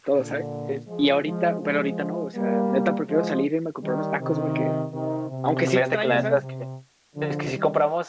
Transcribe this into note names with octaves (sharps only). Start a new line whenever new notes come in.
A#2 D3
F3 G#3
F3 G#3
F3 G#3
G3 A#3
F3 G#3
D#3 G3
C3 D#3
C3 D#3
C3
C3
C3
D3 F3
D#3 G3